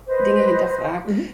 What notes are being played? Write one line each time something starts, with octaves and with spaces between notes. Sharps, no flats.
B4 C5 D#5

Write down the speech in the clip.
Dinge hinterfragt. Mhm.